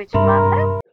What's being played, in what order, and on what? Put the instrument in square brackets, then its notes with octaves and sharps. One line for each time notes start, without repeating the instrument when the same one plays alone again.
[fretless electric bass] G2 C3 [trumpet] A#4 [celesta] E5 B5 C6